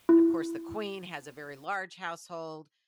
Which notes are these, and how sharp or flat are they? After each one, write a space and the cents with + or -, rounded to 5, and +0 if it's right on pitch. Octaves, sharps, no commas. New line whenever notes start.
E4 +15